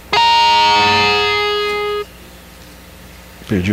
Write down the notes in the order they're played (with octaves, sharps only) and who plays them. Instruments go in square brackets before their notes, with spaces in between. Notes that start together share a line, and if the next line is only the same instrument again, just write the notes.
[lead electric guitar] G#4 A#5